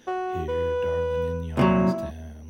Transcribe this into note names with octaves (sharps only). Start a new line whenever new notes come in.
F#4
B4
C2 A#2 F#3 E4